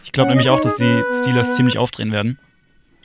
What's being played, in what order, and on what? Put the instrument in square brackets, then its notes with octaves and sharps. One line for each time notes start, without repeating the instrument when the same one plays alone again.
[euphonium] C#4 [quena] F#5
[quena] D#5
B4
[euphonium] D#4 [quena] C#5
[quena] G#4
[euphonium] C#4 [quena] B4
[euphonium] B3